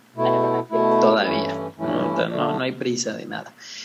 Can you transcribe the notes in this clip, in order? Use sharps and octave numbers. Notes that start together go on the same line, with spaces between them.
B2 A3 E4
B2 A3 E4
G2 E3 A3 C#4 E4
G2 E3 A3 C#4 E4
D3 A3 D4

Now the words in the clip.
tiempo. todavía, no, no, no hay prisa de nada.